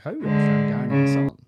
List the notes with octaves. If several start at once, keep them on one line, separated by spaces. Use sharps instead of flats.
D3 G#3
C#3